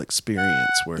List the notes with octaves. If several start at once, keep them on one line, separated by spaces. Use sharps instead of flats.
F#5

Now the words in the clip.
experience where